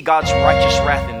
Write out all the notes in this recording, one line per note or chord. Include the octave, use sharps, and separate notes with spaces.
C2 F2 A#4 C#5 F5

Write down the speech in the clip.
God's righteous wrath in